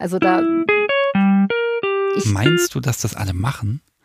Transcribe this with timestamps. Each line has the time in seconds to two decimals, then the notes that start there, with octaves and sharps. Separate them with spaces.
0.22 E4
0.69 G#4
0.89 C#5
1.15 G3
1.50 A#4
1.83 G4
2.46 F4